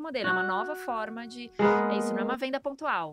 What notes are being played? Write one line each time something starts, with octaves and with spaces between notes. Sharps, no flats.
F#4
G#3 A#3 B3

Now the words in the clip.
modelo. É uma nova forma de. É isso, não é uma venda pontual.